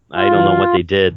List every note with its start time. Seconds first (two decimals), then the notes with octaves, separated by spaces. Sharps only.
0.16 F4